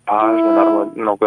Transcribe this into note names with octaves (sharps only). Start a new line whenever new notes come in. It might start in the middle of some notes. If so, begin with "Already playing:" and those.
E4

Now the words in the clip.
pažnju, naravno mnogo